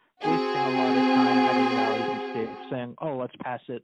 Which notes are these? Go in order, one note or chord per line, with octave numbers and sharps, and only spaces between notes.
C4 F#4 G#4